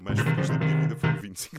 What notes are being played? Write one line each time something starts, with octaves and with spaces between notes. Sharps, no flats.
G#2 C3
A#2 C#3
C3 D#3
C#3 F3
C3 D#3
C3 D#3
C3 D#3